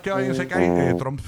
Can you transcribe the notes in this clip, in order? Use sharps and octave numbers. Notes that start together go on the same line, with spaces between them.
C3
F2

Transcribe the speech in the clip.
que Biden se cae, eh, Trump